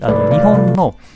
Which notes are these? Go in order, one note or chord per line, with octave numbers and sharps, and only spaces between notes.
C3 F3 A3 B4 D5
D5 F5
C3 F3 A3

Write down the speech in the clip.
あの、日本の